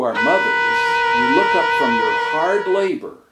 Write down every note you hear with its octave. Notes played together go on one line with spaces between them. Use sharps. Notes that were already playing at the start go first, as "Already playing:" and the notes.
A#4 B4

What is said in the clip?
are mothers, you look up from your hard labor